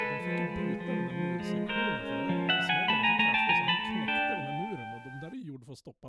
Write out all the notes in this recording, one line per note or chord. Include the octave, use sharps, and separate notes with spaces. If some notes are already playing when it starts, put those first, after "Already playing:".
Already playing: G#3 A4 B4
F3
G#3
F3
F3
G#3
G#3 A#4 C5
C#4
F3
E5 F#5
F3
F#5 G#5
A3 A5 B5
G#5 A#5
A3 G#5 A#5
G5 A5
F3 G#5 A#5
A5 B5
A3
D4 G5 A5